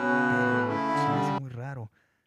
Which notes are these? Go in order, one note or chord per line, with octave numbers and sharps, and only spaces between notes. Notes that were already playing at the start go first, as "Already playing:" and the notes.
Already playing: B2 C#4
C#3
E3
A3
C#3 E4
D3
G3